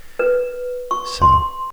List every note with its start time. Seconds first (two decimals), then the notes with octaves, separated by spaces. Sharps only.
0.19 B4
0.91 C#6
1.22 C6